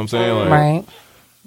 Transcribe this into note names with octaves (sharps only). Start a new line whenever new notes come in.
F#3